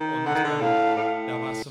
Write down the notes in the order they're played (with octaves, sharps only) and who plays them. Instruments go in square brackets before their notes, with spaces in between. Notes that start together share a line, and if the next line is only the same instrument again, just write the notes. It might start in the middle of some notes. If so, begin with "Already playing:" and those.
Already playing: [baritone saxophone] D#3
[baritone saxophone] D3 [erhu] F#5
[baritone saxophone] D#3
D3
[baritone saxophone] A2 [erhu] F5
[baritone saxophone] A2